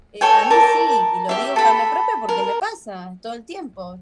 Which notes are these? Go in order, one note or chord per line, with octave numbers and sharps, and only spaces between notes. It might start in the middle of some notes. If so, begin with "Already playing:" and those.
A4 C#5 G5 G#5
A#4 A5 D6
G4 E5
A4 B5
A#4